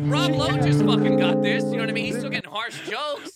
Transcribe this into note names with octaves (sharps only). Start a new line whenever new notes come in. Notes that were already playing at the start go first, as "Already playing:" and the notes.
Already playing: D3
C4
D3
D3
G#3
C4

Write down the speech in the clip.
Rob She Lowe can't- just fucking got this. You know what I mean? He's still getting harsh jokes.